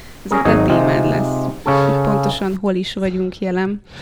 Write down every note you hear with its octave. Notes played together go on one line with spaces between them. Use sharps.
C#4 G#4 A#4
G#1 F#3 D#4 G#4 G#5
C3 G#3 D#4 F4
C#3 C#4 A4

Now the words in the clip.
ez a te témád lesz hogy pontosan hol is vagyunk jelen.